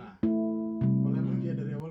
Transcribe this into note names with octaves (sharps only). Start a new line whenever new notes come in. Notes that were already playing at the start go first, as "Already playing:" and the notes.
A3 E4
C3 G3